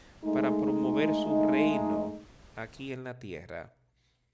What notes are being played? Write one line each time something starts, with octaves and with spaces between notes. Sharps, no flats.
G#3 A3 D#4